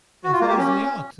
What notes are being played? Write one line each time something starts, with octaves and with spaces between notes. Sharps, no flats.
F#4
F4
A#3
G4
C#4